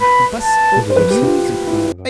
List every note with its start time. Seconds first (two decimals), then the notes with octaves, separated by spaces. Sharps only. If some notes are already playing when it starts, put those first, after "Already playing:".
Already playing: B4 B5
0.42 A5
0.90 C5
0.96 B4
1.10 G4
1.23 F4
1.49 F4
1.67 E4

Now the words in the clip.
Donc on passe aux 2h07, news putain, la vache.